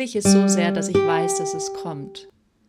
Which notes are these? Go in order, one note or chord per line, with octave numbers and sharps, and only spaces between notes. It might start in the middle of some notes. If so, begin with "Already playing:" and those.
G3
G4